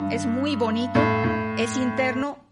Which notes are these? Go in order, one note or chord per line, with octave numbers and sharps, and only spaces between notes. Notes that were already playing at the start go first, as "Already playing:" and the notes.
Already playing: G2
A2
A2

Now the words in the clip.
Es muy bonito, es interno,